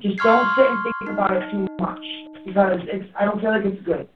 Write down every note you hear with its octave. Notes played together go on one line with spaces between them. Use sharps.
C6 C#6 F6 G#6 C7
D#4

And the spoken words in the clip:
Just don't sit and think about it too much because it's I don't feel like it's good.